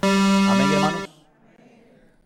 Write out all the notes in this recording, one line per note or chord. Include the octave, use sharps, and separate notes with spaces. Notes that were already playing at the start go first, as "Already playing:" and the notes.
G3